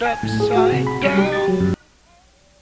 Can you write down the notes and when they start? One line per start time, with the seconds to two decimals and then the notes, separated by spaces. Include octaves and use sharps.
0.06 G#5
0.23 A2
0.40 G#4
0.55 F#4
0.72 C3
0.87 B5
1.05 G3
1.18 G4
1.32 A6
1.48 F#3
1.60 F#2